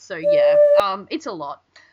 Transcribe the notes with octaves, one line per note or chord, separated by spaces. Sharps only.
D5